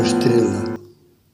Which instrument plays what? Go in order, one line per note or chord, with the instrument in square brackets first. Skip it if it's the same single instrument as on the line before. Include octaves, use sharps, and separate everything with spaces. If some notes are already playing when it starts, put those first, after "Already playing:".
Already playing: [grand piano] A2 F3 B3 F4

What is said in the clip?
estrela.